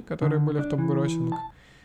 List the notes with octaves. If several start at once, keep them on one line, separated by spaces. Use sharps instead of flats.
D3
D4
E3
A5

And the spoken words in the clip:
которые были в топ-гроссинг.